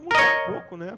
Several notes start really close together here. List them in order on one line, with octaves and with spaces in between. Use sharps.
A#4 D#5 C#5